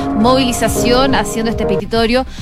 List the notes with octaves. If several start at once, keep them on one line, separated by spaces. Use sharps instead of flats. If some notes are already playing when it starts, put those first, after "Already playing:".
Already playing: F#1 F#2 C#3
F#1 F#2 D#3 G#3 D#4
D#3 A#3 D#4 A#4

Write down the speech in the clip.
movilización haciendo este petitorio